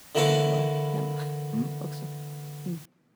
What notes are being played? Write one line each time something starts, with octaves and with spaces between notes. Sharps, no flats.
D3 E3 A#3 E4 C#5 F5